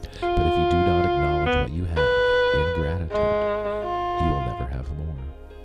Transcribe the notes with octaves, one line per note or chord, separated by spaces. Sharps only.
F4
B3
B4
G#3
F4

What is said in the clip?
but if you do not acknowledge what you have in gratitude, you will never have more.